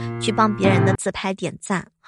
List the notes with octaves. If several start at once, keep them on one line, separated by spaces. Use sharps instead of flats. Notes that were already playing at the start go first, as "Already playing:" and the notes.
Already playing: A#2
A2 C3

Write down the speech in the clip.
去帮别人的自拍点赞。